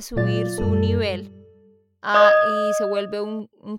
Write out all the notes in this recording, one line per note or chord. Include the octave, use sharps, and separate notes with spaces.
A#2 F#3 F4 D5 A6
F#2 G3 A4
D#5 D#6 G#6